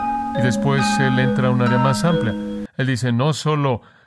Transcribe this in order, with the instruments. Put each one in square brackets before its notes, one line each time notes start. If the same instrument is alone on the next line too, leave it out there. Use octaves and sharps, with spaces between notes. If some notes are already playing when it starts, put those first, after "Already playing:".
Already playing: [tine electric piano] A#3 C#4 [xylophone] G#5 D#6 G6
[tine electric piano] G#3 [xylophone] C#5
[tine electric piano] G#3 [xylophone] G#5 D#6 G6
[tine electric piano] G#3 [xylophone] B4
[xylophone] D#5 A#5 E6 G6
[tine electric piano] D#4 [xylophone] B4